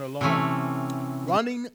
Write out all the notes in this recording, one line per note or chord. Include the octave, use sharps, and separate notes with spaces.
C3 E3 A3 C#4